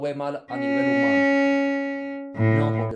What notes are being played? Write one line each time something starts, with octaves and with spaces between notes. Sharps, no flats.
C#4
A2